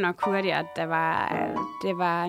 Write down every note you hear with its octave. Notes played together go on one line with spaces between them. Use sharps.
D5 F#5 A#5 B5 D6
B5
A1 A#3 D#4 G#4 F5
B5 C#6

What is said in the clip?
nok hurtigt, at det var, det var